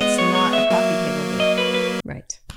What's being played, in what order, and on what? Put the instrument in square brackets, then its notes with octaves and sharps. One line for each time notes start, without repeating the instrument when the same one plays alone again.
[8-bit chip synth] G#3 B3 [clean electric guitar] D#5
[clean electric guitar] C#5
C#5
E5
[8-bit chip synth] F#3 A#3
[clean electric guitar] D#5
B4
B4